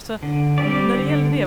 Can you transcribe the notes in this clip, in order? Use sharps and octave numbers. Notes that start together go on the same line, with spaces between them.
D3
G3 C4 G4 D5
D3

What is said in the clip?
så när det gällde det,